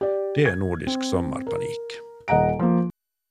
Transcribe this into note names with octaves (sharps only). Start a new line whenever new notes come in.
G4 D5
G#6
C4
A#4
D#1 D#5 F#5 A#5 D7
F3 A#3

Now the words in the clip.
Det är nordisk sommarpanik.